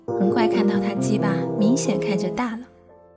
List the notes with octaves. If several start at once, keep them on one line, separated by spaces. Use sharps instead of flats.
A#2 G4 A#4
F4 G#4
A#2
C#4 F4
G3 G4 A#4
A#2
C3
E3
E3 G4 A#4
C5
E3 G4 A#4
E4 G#4 C5
G#3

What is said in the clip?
很快看到他鸡巴明显看着大了，